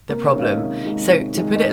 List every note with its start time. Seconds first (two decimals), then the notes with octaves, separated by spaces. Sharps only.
0.09 C3 A#3 A#4
0.26 C#4 C#5
0.34 D#3 G#3 F5
0.43 D#4 D#5
0.60 C3
0.85 D#3 G#3
1.10 C3
1.35 D#3 G#3
1.56 D#5